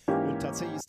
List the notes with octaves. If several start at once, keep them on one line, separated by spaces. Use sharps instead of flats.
G#2 E3 A#3 C#4 G4